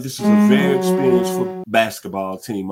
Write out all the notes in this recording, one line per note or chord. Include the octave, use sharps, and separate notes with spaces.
G#3
F#3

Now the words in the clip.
This is a very experienced for basketball team.